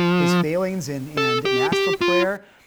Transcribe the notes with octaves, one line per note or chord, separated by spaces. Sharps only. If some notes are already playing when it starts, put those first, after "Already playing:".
Already playing: F3
A4
G4
G4
F4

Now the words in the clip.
his failings and, and, and ask for prayer.